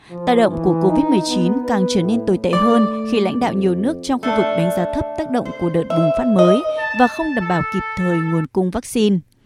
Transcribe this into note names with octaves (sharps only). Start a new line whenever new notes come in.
F3
E3
D#4
B3
B4
A2
A3 D5
F2
A3 D4
C5
E5
D#5
A5
A4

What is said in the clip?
Tác động của COVID-19 càng trở nên tồi tệ hơn khi lãnh đạo nhiều nước trong khu vực đánh giá thấp tác động của đợt bùng phát mới và không đảm bảo kịp thời nguồn cung vaccine.